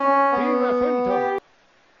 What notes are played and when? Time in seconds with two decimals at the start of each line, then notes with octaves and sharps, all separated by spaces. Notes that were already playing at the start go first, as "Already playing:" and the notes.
Already playing: C#4
0.32 B3
1.09 G4